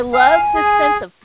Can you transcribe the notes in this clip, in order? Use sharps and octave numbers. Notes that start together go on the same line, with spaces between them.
F5 G#5
G#4